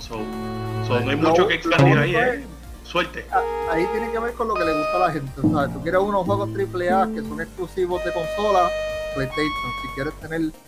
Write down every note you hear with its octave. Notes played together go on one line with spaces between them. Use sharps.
A2 F#4
C#3
G#4 A#4
D#5
A#1
A2
A3
D#5
C#6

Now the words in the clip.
So, no hay mucho que expandir ahí, ¿eh? Suerte. Ahí tiene que ver con lo que le gusta a la gente. O sea, tú quieres unos juegos AAA que son exclusivos de consola, PlayStation. Si quieres tener